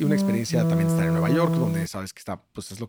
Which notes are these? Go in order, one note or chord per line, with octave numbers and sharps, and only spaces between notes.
G3
E3